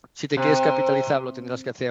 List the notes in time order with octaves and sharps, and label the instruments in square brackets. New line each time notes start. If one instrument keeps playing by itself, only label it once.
[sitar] C3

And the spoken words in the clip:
si te quieres capitalizar, lo tendrás que hacer